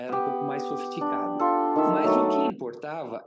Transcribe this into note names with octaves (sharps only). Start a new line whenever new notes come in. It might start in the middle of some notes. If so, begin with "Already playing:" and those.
B3 G4
D4
F4 A4
D#3 D#4 E5
F#3 A3